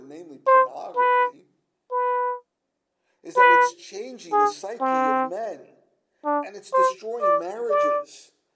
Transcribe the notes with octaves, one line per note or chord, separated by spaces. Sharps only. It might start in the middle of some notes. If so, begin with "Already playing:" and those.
C5
B4
B4
B4
G#4
C4
D4
C5
D5
D5